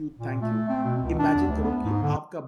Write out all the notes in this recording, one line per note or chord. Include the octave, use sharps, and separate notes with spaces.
A#2
A3
C4
B2
C#2
D4
E2
D2
B3
G#2
D3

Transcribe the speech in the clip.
you thank you imagine करो कि आपका